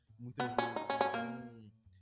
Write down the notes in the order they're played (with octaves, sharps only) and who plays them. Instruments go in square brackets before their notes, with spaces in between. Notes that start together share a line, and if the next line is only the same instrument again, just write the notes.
[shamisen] B3
C#4
D#4
C#4
C#4
A#3